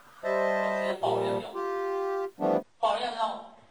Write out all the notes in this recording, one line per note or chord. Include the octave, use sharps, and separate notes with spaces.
G3 C5 D#5 E5 A5
A#2 F3 G3
F4 G4
E3 F3 G3 A3 B3 D4